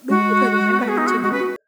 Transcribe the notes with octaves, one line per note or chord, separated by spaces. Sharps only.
G#3 F#4
B3 B4
G#4
D#4
F#4
B3
G#3 F#4
C#4 B4
F#4